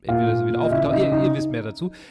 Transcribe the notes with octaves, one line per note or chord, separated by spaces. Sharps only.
A#2 F4 F5
A#2
A#2
D#5
C#3 E4 E5
E5
C#3 D#4 D#5
D#4 D#5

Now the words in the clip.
Entweder ist er wieder aufgetaucht, ihr, ihr wisst mehr dazu.